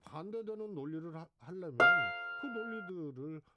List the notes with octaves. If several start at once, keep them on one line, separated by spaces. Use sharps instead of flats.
F5